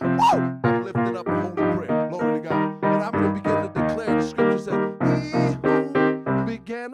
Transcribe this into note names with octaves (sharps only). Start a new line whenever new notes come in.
C3 F3 C4
C3 F3 C4
A#2 A#3 F4 A#4
A#2 A#3 F4 A#4
G2 F3 D#4 G4
G2 F3 D#4 G4
D#3 A#3 D#4 A#4
D#3 A#3 D#4 A#4
D#3 G3 D#4 A#4
D#3 G3 D#4 A#4
G2 D#3 G3 D#4
G2 D#3 G3 D#4
D#2 D#3 A#3 D#4
D#2 D#3 A#3 D#4
D#3 G3 A#3 G4 A#4
D#3 G3 A#3 G4 A#4
C2 C3 F3 A#3 D#4
C2 C3 F3 A#3 D#4
D#3 C4 G4 A#4
D#3 C4 G4 A#4
C2 C3 G3 C4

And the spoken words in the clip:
whoa, I'm lifting up a holy prayer, glory to God. And I'm going to begin to declare the scripture says, He who began